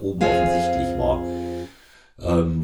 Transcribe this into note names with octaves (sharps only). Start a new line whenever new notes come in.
F2 C4 F4 G#4 F5 G#5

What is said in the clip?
oben offensichtlich war. Ähm,